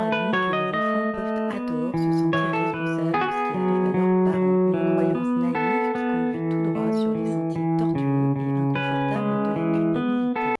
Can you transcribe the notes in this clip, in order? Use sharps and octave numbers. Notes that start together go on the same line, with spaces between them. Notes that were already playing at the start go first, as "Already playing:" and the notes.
Already playing: A3
B4
F#3 C#5
D#5
A3 D#5
A3
B3
E3
E3 C#5
A4
E3 B4
B3 G#4
F#4
G#4
F#3
F#3
F#3
E3
B3
B3 A4
B3
E3
A3
E3
E3
C#3
C#3
C#4 B4
G#3
E3
B3
B3 A4